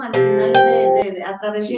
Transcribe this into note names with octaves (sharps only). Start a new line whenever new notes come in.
C3 F3
G5